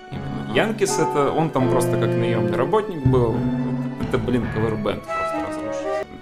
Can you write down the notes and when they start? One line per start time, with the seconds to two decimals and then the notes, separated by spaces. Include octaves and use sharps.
0.12 C#3 G#3
0.88 F#4 G#4 A5
1.60 B2 F3 A4 D#5 E5
3.05 B2
3.32 C#3 B3 C4
4.00 G#1 E2 A3
4.41 D1 G#2 C3
5.07 E5 G#5
5.33 D#4
5.61 C#5
5.83 G4 D#5